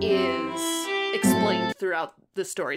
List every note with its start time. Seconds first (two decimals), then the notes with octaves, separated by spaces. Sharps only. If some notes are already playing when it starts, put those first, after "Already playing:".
Already playing: F#2 G4
0.10 C4
0.48 E4
0.86 G4
1.23 A2 F#3 C4 A4